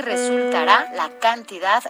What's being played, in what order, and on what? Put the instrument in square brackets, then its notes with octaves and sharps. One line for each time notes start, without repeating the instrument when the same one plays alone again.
[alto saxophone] B3